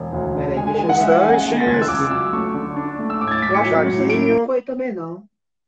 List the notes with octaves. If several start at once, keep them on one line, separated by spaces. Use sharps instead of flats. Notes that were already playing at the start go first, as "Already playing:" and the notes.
Already playing: E1
D2
D3
G#3 G#5
G#5
G#3 G#5
F#5
G#3 E5
F#5
C#4 G#5
F#5
G#5
A3
A6
C#2 G#6
F#6
E6
C#2 D6
F#3 E6
A3 C#6
D3
D4
A3
E6
A2 D6
G#6
A6
A2 B6
C#7
F#3
A2
C#4 D7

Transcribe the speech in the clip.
Peraí, deixa o eu ver Sanches, aqui. Eu acho Jaguinho, que o Sanches não foi também, não.